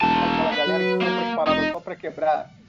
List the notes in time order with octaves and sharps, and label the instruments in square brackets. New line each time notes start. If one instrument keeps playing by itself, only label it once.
[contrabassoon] E1 [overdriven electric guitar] A#3 A5
[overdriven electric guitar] B4
[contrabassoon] F#3
[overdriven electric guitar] A#3
[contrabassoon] F1 [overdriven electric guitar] D#4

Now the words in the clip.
Aquela galera que compra as paradas só pra quebrar.